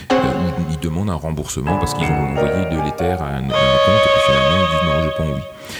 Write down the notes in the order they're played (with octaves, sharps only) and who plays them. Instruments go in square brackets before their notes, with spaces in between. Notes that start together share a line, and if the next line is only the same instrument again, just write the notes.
[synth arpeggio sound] C4 G#4 C5 C#5 F#5
[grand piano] A#1 D3 G#5 B5 G#6 E7
F#1 D#3 F#5 C7 C#7 E7
F#4
A2 A#4 D5 D#5 G5 F7
G4 G#5
C#5 F5 F#5
[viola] C#5 D#5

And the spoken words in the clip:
Euh, ou ils demandent un remboursement parce qu'ils ont envoyé de l'Ether à, un, compte et puis finalement ils disent non, j'ai pas envie.